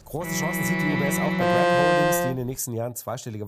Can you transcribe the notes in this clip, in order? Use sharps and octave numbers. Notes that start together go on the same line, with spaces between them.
E3 F#3
F3